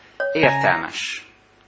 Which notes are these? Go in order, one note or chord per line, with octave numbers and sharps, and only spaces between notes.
C#5
C#3 G#5 A#5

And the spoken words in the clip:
értelmes,